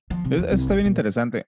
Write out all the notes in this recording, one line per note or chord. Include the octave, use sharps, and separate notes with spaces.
F3
C3
E2
C2
A1
A#2